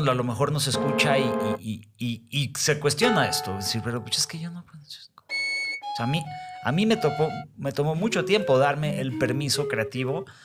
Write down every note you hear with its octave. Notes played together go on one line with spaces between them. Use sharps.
A3 A#3 G#4 C5
G#4 A4 F#5
C#7
G#5
F#5
F5 F#5
F#3
F#4
C5
G3
D#4
G#4
G4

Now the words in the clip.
lo mejor nos escucha y, y- y- y- se cuestiona esto? Es decir, pero pues, es que yo no. O sea, a mí, a mí me, topó, me tomó mucho tiempo darme el permiso creativo